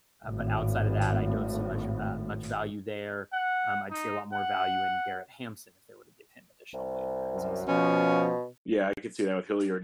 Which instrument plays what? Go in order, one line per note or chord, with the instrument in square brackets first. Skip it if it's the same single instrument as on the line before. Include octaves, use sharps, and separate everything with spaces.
[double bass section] G#1 A2
[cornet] F#5
D#4
F#5
[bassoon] C2
[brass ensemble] F#2
[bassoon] B2 [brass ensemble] F3 [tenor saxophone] C#4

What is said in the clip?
Uh, but outside of that, I don't see much uh, much value there. Um, I'd see a lot more value in Garrett Hampson if they were to give him additional plate appearances. Yeah, I can see that with Hilliard.